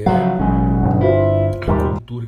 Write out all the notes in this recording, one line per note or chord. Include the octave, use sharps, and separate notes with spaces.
C#2 F3 F#3 F5 F#5
A1 B2 F#3 G#3 C#4
G1
C4 E4 F4 C5
D#2 G#2 D#3 G3